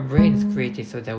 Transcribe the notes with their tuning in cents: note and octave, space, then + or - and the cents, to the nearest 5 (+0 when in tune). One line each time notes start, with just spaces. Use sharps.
G#3 -10